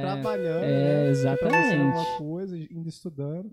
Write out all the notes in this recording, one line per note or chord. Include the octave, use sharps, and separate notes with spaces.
B4
F#4 A5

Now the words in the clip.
trabalhando, é, né? Que Pra você era alguma exatamente. coisa, indo estudando.